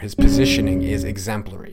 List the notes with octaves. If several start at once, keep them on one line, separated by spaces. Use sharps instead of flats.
E1 F#2 G3 C#4